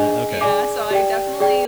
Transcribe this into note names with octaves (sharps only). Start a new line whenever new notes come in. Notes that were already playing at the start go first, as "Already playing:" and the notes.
Already playing: D4 G#4 D#5 G#5
G#4 D5 G#5 D6
G4 D5 G5
G#4 D5 G5